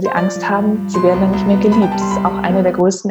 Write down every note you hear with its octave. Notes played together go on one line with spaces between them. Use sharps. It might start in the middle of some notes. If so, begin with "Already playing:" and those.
C5
F3 D5
F3
G2
G2
B2 C6
C2
C2
B3
C2 B5
G5
G3 A5
C6
C2 B5
G3
B3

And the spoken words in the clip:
sie Angst haben, sie werden dann nicht mehr geliebt. Das ist auch eine der größten